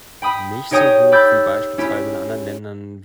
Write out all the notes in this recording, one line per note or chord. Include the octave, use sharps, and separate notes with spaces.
G5 B5 D#6
D#4 G4 C#5 G5 D#6
B5 D6 E6 G6 A6
C#4 E4 G4